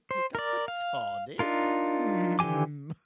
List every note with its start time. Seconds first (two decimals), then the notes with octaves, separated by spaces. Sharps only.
0.11 C5
0.35 A#4 D5
0.68 F5
1.39 D4 D#4 F4 A#4
2.39 D3 E3 G4 G#5 D6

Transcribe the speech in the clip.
pick up the TARDIS? Hmm.